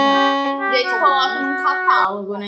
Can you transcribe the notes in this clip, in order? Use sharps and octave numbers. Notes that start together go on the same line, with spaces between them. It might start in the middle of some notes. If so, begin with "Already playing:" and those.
Already playing: C#4
G4
G4
F#4